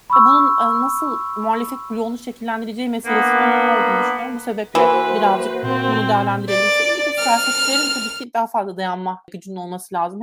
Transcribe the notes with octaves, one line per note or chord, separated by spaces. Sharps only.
B5 C#6 E6
A#3 B3 D4
E3 A#3 F#4 B4 C5
A#2 C4
D5
F6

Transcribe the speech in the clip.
ve bunun nasıl muhalefet bloğunu şekillendireceği meselesi önemli olduğunu düşünüyorum. Bu sebeple birazcık bunu değerlendirelim istedim. Bir de siyasetçilerin tabii ki daha fazla dayanma gücünün olması lazım.